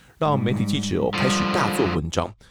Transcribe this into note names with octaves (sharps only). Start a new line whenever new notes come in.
G#2 G3
D3 F3 G3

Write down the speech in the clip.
让媒体记者哦开始大做文章，